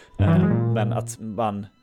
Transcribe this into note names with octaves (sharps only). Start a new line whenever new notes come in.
G2
E3
F#3
G#3
A#2